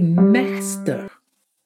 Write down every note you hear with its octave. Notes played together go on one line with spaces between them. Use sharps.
G3